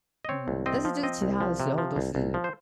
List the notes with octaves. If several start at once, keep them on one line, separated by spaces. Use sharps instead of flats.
D#5
C4 C#5
C2
C4 D#5
F3
C4 D#5
C2
F3
C3
F3
C2
C2
F3
C5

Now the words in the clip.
嗯，但是就是其他的时候都是